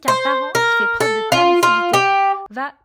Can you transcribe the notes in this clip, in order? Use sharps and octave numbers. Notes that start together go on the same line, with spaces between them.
C5
A#4
A4
F4
F4
G4